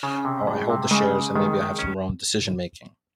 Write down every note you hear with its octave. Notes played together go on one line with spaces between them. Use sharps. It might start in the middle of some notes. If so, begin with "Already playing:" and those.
C#3 C#4
C3
A2 G#3
C3
C#3 G#3
D#3 G#3
C#4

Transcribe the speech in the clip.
Or I hold the shares and maybe I have some own decision making.